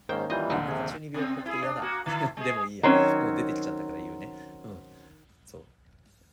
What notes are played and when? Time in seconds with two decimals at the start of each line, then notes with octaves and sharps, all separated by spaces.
0.09 G#2 D#3 A#3 C#4 C5 G5
0.30 E3 G3 F4 D#5 G6
0.50 A#1 D#2 D3 D#4
0.68 C3 G#4
1.14 C3 C4
1.46 E4 G#4
1.62 D4
1.82 A#3 F#4
2.06 D3 E4
2.37 G#3 G#4
2.83 D#3 F#3 C4 C#4